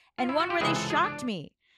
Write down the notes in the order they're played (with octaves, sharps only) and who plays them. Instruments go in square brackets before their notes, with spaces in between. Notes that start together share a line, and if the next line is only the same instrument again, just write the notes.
[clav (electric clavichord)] F4
E4
F#4
G4
C#2 C3 E3 G#3 G#4
A4
G#4
D4